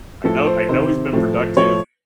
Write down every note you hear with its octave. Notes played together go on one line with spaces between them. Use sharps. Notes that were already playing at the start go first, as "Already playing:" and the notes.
A2 F3 A4
C5
C3 D#3 C5
A2 F3
A2 F3 C#5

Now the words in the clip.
I know, I know he's been productive.